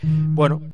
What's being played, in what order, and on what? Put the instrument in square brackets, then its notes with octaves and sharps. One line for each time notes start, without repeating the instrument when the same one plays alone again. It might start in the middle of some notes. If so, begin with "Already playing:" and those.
[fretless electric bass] D#3